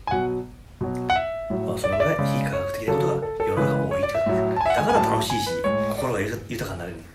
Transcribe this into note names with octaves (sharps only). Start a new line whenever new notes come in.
G#5
B2 F#3 F#5
B2 F#3
F#5
E5
A2 F#3
D5
E5
D5
C#3 G#3
C#5
C#3 F#3 A4
A4
A4
C#3 E3 G#3 B4
C#5
D5
E5
A2 F#3
A5
G#5
E5
F#5
G#5
G#5
A2 F#3 A5
G#5
B4
A2 G#3 C#5
D5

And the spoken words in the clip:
まあそのぐらい非科学的なことが世の中多いってことだ。だから楽しいし心が豊豊かになれる。